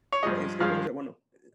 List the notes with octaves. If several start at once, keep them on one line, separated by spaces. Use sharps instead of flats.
C#5
G2 F3 G#3 D#5
G2 F3 G#3 F5